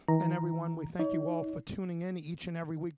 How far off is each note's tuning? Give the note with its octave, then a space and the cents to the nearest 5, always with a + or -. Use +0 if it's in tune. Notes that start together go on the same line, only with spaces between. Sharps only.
E3 -45 A#5 +0
D#4 +40 C#5 +40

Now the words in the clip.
And everyone, we thank you all for tuning in each and every week.